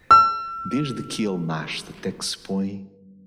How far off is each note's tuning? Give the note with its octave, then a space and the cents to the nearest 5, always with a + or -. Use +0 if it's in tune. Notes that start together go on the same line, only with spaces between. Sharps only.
E6 +35